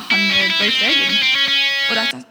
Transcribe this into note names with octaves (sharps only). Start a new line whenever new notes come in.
E4
C#4
E4
E4
C#4
C4
C#4
C#4
C4
C#4
C#4